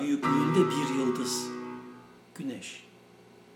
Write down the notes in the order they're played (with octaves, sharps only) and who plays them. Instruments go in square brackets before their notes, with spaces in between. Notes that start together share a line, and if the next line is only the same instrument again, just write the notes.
[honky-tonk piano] B2 D#3 A#5 D6 E6 B6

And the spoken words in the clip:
büyüklüğünde bir yıldız. Güneş.